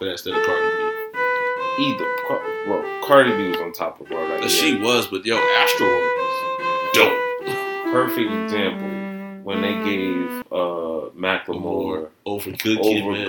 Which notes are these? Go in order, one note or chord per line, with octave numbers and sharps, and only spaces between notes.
A4
B4
C5
B4
A4
G4
A4
G4
B4
B4
C5
C5
B4
G4
E4
A3
G3
A3
B3